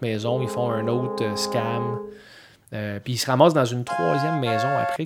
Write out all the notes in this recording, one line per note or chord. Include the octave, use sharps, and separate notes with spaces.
G#3 C4 A4
F5 G#5 C6
C#5 F5 A5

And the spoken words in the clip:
maison, ils font un autre euh, scam. Euh, puis ils se ramassent dans une troisième maison après